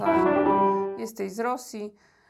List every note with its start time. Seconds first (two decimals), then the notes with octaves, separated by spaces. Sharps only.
0.06 E4
0.16 F#3
0.26 D4
0.36 G4
0.46 G3